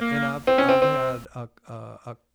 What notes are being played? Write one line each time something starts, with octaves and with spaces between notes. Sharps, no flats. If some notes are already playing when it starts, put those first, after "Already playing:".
Already playing: A#3
C4
C#4
C4
C4